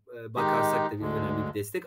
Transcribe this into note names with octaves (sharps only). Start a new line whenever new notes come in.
D#3 G#3 D#4 G4
D2 D3 G#3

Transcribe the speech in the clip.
e, bakarsak da bir önemli bir destek.